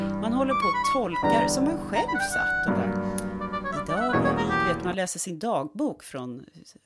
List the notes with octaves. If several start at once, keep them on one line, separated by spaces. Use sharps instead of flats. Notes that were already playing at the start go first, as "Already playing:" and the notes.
Already playing: G2 E3 G3
D6
C#6
B5
C#6
B5
E2 D3 G3 B3 D4 A#5
A#5
B5
F#5
G5
F#5
G2 F#3 A#3 D4
D5
D5
C#5
E5
D5
D5
F#5
E5
B4
E2 B2 A#3 C#4 C#5
C#5
A#4
G4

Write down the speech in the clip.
man håller på och tolkar, som man själv satt och bara, Idag var vi, du vet, man läser sin dagbok från,